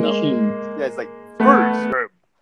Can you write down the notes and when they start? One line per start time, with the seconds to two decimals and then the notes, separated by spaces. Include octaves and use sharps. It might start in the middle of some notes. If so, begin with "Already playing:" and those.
Already playing: G#3 A#3
1.40 A3 B3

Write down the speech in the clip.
know. Him. Yeah, it's like finish him,